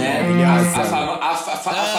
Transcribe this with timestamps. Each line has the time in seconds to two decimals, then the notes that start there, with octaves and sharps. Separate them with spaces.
0.19 F3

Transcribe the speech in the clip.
né? maravilhosa. A, a famo- a fa- a Amo.